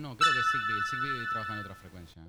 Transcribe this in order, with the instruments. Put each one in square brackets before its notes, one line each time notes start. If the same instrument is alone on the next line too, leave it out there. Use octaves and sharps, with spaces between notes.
[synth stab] E6 F#6 A6